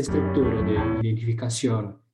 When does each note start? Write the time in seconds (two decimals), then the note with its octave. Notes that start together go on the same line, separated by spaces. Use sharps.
0.08 F#2 G3
0.25 C#4
0.42 E2 A3
0.59 F#2 E4
0.76 E2 A2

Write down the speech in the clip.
estructura de identificación,